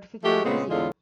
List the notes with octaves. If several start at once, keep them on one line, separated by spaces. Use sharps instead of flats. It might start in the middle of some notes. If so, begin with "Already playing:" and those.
F3 G#3 A3 F#4 G4
A#2 C#3 G#3 B3 C4
E2 A2 D3 G#3 F4